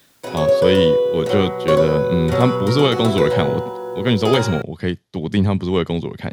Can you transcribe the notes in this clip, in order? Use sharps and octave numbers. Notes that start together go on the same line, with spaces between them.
C#3 F#3 B4
C#5
C#5
B4
B4
B2 F#3
C#5
B4
B2 F#3
B4
A#4
G#4
F#4
E4
B4
A#2 F#3
G#4
A#2 F#3 A#4